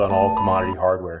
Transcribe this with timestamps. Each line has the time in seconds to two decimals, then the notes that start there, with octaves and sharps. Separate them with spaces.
0.10 A3 A5
0.37 A3 B5
0.56 B5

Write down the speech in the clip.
on all commodity hardware.